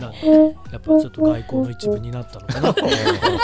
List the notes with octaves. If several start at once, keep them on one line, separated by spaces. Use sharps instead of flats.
D#4
D#4
D#4
C4
G#3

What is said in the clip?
なんでやっぱちょっと外交の一部になったのかなとい